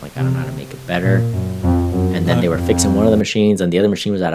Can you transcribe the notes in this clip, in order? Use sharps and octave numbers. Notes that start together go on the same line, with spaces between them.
C3
A#2
F#2
F2
F#2
F2